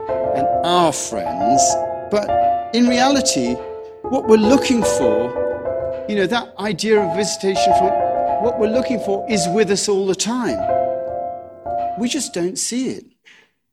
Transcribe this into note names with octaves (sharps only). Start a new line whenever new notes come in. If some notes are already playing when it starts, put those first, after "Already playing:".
Already playing: A4
C5 E5
D5 F5
D5 F5
C5 E5
D5 F5
E5 G#5
D5 F5
C5 E5
E5 G#5
D5 F5
C5 E5
C5 E5
A4
G#4
A4
G#4 B4
B4 D5
B4 D5
B4 D5
B4 D5
C5 E5
C5 E5
E5 G#5
D5 F5
E5 G#5
D5 F5
C5 E5
D5 F5
E5 G#5
C5 E5
B4 D5
C5 E5
D5 F5
D5 F5
E5
F5
C5 E5
D5 F5
D5 F5